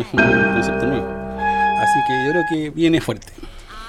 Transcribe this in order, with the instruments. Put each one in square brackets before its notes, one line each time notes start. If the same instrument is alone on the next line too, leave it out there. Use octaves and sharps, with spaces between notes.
[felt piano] C2 G6 D#7
[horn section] G#5